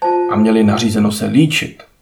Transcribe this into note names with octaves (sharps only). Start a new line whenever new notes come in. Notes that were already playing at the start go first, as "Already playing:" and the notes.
F4 C5 A5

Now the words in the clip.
a měli nařízeno se líčit.